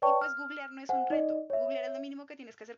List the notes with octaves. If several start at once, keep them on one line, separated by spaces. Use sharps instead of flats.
B4 C#5 D5 G5 A5 C#6
F6
C5 F#5 G#5
D#4 D5 D#5
C#5 E5